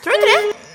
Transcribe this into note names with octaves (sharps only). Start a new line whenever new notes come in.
G#4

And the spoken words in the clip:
Tror du inte det?